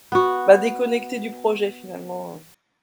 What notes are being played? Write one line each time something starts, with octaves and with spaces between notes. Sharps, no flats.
B3 F#4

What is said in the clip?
bah, déconnectées du projet finalement.